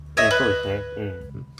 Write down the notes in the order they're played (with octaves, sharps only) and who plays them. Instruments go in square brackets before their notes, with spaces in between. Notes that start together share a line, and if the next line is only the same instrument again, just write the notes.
[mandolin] C#5 D#5 E5
B4